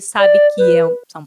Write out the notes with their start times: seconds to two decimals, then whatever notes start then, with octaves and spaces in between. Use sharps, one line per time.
0.20 D5
0.58 B4